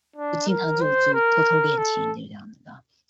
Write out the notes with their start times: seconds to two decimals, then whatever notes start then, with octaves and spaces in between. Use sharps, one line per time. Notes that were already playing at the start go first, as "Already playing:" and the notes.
0.16 D4
0.48 A#4
0.81 C5
1.14 A#4
1.78 A4